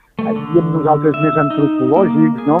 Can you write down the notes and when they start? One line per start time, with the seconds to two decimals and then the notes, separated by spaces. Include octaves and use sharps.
0.19 A3
0.36 D3
1.14 E5
1.50 D#4
1.96 A#3
2.38 G#4